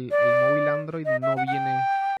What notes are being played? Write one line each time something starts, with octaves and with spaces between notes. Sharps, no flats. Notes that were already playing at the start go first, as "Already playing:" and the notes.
D5
D#5
E5
F#5
F#5
G5